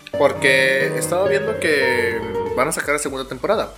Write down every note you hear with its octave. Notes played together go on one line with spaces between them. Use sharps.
F#2 D5
D#3
C#5
F#3
D#3 B4
F#2 C5
D#3 C#5
F#2 C5
B4
F#2
A#4
F#2
A4
F#2 A#4
A4
F#2 A#4
A4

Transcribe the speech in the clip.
Porque estaba viendo que van a sacar la segunda temporada.